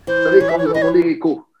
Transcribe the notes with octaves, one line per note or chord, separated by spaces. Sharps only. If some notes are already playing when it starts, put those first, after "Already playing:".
E3 C5
E3 C#5
E5
C#5
A4
E3 D#5
C#5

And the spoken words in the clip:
Vous savez, quand vous entendez l'écho,